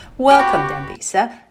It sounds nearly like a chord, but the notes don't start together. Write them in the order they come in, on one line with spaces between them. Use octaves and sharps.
G4 B4 F#4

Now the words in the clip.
Welcome, Dambisa.